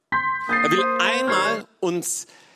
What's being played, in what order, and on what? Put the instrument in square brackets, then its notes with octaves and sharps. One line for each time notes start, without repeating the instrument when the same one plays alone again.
[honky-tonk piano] C6 G6 B6
[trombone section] A#3 [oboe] D#6 [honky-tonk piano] G6 A6 C7
[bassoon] C5
[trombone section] D#3 G3 [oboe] C#5 [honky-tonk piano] F6 C7